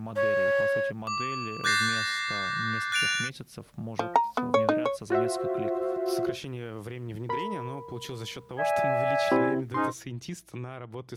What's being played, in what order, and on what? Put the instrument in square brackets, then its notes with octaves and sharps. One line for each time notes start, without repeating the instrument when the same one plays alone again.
[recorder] C#5
[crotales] D6
D6 F#6 G6 A6 A#6 C7
F#6 A6 D7 F7
[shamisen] F3
A#5
B3
C#5
D#4
C#5
[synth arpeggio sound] F4 F#4 C5 E5
[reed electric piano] A#4 B5
[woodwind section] D5 E5 G#5
[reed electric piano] C4 E4 G4
[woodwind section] G#2 C#4 D#4 [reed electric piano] C6